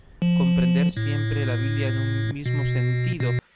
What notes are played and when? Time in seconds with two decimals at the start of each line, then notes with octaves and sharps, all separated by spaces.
0.22 F3
0.97 A2
2.46 B2
3.20 B2